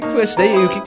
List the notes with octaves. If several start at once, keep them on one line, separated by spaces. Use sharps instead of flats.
A#3 D#4 C#5
F#5
C#4 G4 B4 C5 D5 A#5
E4 D#6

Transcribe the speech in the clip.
que foi essa ideia e o que, que